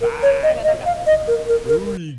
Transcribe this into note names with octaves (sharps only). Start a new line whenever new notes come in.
A#4
C#5
D#5
D#5
F5
D#5
A#4
A#4
A#4